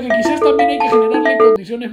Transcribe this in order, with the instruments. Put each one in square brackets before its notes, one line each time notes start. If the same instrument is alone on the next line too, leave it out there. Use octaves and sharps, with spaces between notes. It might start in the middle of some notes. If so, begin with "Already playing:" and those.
[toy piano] E5
E4
A4
F5
A5
A4
D#4
E5
A4